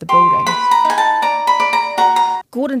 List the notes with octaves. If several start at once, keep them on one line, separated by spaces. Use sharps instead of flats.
G4 C6
B4 B5
A#5
D#4
G#5
A5
D5 A#5
B5
D5
A#5
F#4 A#5
A#5